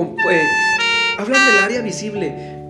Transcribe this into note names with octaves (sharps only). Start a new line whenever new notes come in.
A5
A#4
G4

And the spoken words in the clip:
Eh, hablan del área visible.